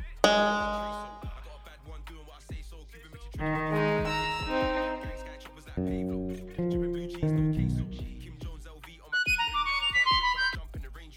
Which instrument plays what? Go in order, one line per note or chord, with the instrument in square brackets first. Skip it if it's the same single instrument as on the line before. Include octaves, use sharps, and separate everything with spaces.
[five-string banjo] G#3
[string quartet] D#3
G#3 D#4
A#5 E6
C4 D#4
[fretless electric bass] F#2
F3
D#3
B1
[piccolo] F#6
D#7
A#5
D6
C#6
F7
B6
C6
B5
G6